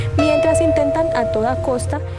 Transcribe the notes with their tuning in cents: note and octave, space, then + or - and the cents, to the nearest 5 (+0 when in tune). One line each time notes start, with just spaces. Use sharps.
E5 -15